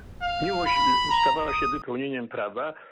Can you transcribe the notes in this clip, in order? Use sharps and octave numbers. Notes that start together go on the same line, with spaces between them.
F5
B5
A#5
D#6